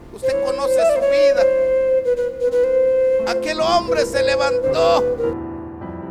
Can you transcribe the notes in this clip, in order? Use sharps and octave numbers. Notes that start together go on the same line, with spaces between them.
C5
C#5
C5
E5
D5
C5
C#5
C5
B4
B4
B4
B4
C5
B4
A#4
C5
B4
C5
B4
A#4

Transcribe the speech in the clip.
Usted conoce su vida. Aquel hombre se levantó